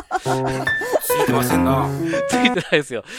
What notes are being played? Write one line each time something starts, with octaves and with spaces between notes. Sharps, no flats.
C3
A6
B4
B2
F2
C#3
E3
C#5
B3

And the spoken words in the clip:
ついてませんな。ついてないですよ。